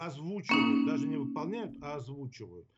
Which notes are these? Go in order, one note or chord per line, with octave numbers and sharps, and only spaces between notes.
A#3 C#4 D#4